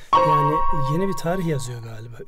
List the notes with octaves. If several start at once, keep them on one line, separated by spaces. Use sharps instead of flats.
C5 A#5 C#6